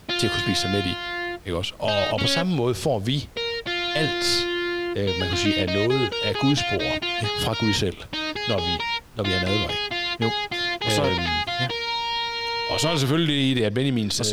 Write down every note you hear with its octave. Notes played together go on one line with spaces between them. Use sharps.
F4
D#4
C#4
A#4
F4
A#4
G#4
F4
D#4
D#4
G#4
A#4
G#4
F4
D#4
F4
G#4
A#4
D#4
G#4
G#4
A#4
F4
F4
G#4
F4
G#4
F4
G#4
A#4
F4
G#4
F4
A#4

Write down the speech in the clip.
til at kunne spise sig med i. Ikke også? Og, og på samme måde får vi alt, øh, man kan sige, af noget af Guds spor ja. fra Gud selv, når vi, når vi har nadver, ikke? Jo. Og så, øhm, ja. og så er det selvfølgelig i det, at Benjamins...